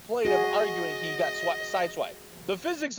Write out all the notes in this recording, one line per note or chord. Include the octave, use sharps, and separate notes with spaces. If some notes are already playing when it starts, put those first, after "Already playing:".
F#4 G#4 D#5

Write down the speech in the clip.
plaintiff arguing he got sw- sideswiped? The physics